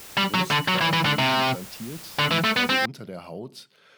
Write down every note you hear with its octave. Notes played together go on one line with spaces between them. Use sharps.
G3
F#3
D3
F#3
E3
E3
D3
C3
D3
E3
A3
B3
C4